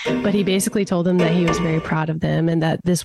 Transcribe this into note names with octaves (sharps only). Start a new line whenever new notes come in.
D#2 B2 D#4 A#4 F5
G#3 A#3 E4 G#4 A4 B4
A1 F#4 G#4 D5 A#5 C6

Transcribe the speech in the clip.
but he basically told them that he was very proud of them and that this